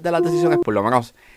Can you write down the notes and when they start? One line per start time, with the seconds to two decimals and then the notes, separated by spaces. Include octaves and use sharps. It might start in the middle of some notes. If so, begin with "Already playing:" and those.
0.18 F4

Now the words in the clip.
de las decisiones por lo menos